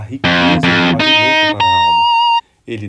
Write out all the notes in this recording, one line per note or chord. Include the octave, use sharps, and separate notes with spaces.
F2
F2
D#4
A#5